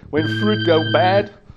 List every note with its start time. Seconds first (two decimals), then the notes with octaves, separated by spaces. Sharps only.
0.17 A2 G6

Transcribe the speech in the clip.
when fruit go bad,